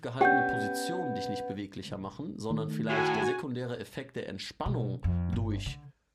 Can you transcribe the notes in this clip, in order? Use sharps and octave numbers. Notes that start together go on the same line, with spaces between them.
B3 C#4 D4 G4 F#5 G5 G6
D#3 A3
A2 F#4 G#5
B2
F2
G1
D3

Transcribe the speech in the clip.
gehaltene Positionen dich nicht beweglicher machen, sondern vielleicht der sekundäre Effekt der Entspannung durch